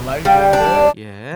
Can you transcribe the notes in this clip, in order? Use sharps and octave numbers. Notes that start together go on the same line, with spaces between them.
G3 F5 G5
D4